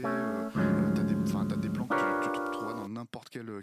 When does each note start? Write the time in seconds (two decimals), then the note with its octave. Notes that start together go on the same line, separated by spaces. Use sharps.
0.04 A3 C#4
0.55 D2 G#2 F3 F#3 G#3 C#4
1.90 D4 F4 G4 A#4 B4 C#5